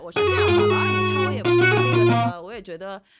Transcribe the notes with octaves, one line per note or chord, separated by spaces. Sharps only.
F#2 G#4
F#4
G#4
G#2 F4
G#4
F#4
A#2 F4
F#4
G#4
F#4
F4
A#3